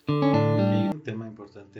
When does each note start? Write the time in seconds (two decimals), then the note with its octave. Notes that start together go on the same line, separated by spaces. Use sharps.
0.09 D3
0.22 C#4
0.33 A2 D4
0.59 G3